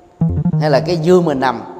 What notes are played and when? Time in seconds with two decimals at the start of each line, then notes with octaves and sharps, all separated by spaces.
0.21 E3
0.29 F2
0.37 D3
0.45 F3
0.53 D#3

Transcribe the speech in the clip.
hay là cái giường mình nằm